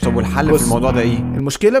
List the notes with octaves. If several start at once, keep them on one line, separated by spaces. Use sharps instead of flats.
D#2 F#3
E1
E1 B3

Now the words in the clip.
طب والحل. في الموضوع ده إيه؟ المشكلة